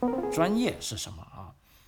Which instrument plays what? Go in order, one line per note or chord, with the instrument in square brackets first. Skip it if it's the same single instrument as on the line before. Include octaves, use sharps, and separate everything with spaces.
[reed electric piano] B3
A#4
C4
F4
G#4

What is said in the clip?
专业是什么啊？